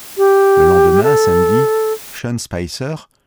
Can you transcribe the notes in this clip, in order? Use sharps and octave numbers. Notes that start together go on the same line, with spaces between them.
G4
A4